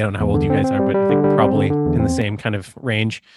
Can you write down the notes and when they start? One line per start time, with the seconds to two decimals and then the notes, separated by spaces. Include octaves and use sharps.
0.20 E2
0.34 D3
0.50 C4
0.64 C4
0.79 G3
0.94 G3
1.10 D3
1.24 G3
1.40 C4
1.55 D3
1.70 D3
1.85 E2
1.99 C4